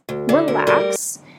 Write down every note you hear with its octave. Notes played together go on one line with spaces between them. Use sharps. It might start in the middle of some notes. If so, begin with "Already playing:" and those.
D2
D3
D2 A#4
G3 A#4